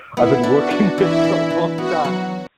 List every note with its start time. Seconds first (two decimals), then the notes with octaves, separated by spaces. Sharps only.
0.16 B3 E4
0.43 D4
0.57 F#4
0.71 D4
0.97 E3 E4
1.24 E3
1.50 E3
1.78 B3 F#4
2.05 F#3